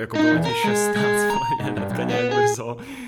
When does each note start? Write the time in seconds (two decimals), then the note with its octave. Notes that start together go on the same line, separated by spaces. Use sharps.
0.15 D#4
0.31 E2
0.45 A#4
0.64 G#3
0.96 G#3
1.30 A#5
1.60 G#2
1.77 G2
1.91 B1
2.10 B3
2.31 G#4